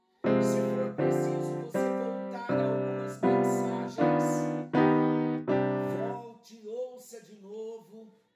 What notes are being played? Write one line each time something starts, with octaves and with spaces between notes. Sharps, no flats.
C3 F3 G#3 C4
D3 F3 C4 G4
G3 C4 G4
C3 G3 D4
C3 G3 B3 F4
D#3 B3 D4 F4
D#3 B3 D#4 G4
C3 G3 D4 G4